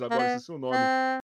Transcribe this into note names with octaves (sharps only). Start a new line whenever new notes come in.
A#3
B3
C4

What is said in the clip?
agora, esqueci o nome.